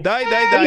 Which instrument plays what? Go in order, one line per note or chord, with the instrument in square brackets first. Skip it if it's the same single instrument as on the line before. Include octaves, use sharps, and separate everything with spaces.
[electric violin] A#4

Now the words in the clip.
dai, dai, dai.